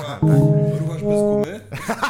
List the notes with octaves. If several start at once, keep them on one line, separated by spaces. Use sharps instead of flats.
D#3 G#3
C#3
D#3
G#3